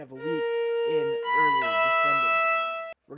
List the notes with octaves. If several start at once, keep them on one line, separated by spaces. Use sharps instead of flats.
A#4
B5
E5